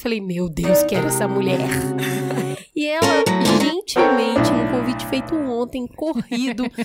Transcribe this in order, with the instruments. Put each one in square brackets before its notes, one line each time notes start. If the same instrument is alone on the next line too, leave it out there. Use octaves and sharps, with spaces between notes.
[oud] E2 D#4 D5
[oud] C3 G#3 A#4 [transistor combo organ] G4
[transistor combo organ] C#3 F#4
[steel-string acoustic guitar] C#4 A4 A#4
A2 F#3
G#2 D3 E3 F4
F#3 D#4
[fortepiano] B3 C4 A4 A#4 C#5 G5
B1 A2 D4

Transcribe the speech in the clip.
Falei, meu Deus, quero essa mulher. E ela, gentilmente, num convite feito ontem, corrido,